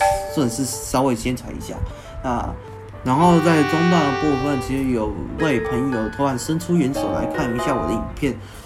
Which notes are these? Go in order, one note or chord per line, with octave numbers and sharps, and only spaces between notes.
D5 G5 A5
F#4 G4
A4 A#4 G#6 A#6
G5 D6
A5 F#6 G#6
A#3 D#4 C#5 D#5 G5 G#5
F4 F#4 B4 F#6 A#6
C5 E5 G#5 C6 D#6